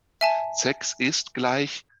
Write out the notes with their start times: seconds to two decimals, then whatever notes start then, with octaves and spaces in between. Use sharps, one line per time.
0.21 E5 G#5 A5